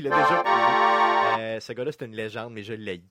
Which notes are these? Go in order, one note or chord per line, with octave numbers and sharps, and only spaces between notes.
A3 F4 A4 C5 D5 G5
A3 F4 G4 D5 A#5 C#6